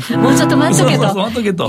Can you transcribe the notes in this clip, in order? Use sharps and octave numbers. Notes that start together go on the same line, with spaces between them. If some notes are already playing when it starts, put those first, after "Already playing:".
C3 E3
D3